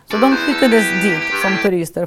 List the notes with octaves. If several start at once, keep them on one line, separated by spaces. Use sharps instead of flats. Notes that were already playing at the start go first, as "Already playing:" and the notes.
G2 D5
E2 C5
E2 A4
G4
G2
C3
A2